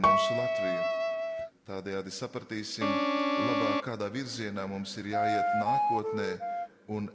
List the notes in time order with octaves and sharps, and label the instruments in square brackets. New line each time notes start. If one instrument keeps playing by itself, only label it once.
[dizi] E5 [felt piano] C#6
[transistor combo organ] C#4 D4
[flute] F5
G#5
A4
F5